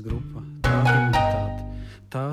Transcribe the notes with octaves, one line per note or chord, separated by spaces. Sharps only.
D3
B2 F#3 G#3 C#4
A#4 F#5 G#5
G1 D#5 G5 A#5